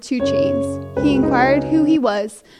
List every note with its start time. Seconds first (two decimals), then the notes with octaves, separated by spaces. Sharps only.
0.20 F#2 C#3 C#5
0.96 C#2 C#3 B4
1.09 F#4
1.23 D#4
1.35 C#4
1.74 D#3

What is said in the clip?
two chains. He inquired who he was